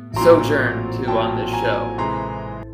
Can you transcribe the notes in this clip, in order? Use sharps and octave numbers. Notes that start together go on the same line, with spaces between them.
A#2 F#3 A#5 C6
A#2 F#3 G5 A5
G#5 A#5
C3 E3 G#3 A#5 C6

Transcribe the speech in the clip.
sojourn to on this show.